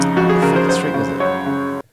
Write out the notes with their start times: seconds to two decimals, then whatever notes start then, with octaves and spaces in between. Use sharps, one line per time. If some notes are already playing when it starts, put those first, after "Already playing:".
Already playing: F2 C#3 D#4
0.16 F2 F#4
0.29 G#4
0.42 C#3 A#4
0.56 C5
0.68 F#2 C5
0.94 C#3
1.20 F#2 C#5
1.46 C#3